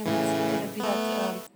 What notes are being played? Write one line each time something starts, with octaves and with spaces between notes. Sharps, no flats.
A2 C#3 E3
A3 B3